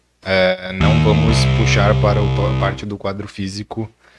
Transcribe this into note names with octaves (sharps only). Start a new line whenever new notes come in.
D#2
C2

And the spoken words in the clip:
É, não vamos puxar para a parte do quadro físico